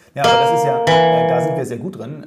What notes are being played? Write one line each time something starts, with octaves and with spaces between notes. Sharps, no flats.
A#3
E3